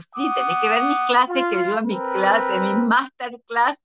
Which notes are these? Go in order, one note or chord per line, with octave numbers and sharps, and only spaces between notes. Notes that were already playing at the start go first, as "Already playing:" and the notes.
F#5 D6 D#6
F4
C4 A#4 B4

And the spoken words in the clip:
sí, tenés que ver mis clases, que yo en mis clases, en mi masterclass,